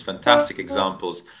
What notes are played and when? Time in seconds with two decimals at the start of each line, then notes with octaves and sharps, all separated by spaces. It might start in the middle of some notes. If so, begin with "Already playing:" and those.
0.27 D4
0.70 C#4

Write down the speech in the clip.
Fantastic examples.